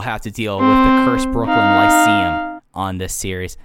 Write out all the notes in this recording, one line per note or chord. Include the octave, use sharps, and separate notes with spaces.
C4 C5
D#4 F5